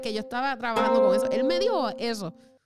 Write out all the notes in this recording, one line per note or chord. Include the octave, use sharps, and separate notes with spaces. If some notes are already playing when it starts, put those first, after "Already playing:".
Already playing: C4
A#3 C4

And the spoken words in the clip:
Que yo estaba trabajando con eso. Él me dio eso.